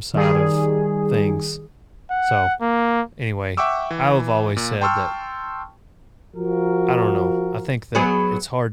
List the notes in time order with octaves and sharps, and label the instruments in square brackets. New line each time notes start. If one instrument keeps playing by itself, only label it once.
[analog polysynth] D#3 G3 G#4
[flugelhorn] F#5
A#3
[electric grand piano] E5 F#5 G5 C#6 D6 E6
E3
A#2
G5 A5 C6 C#6 E6 F6
[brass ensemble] F3 F#4 A#4
[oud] F#3 B3 G#4